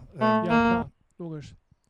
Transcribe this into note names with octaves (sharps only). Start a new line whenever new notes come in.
A3
A#3